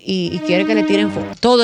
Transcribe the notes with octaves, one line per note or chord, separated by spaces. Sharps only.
D#4
G2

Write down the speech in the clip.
y, quiere que le tiren... Todo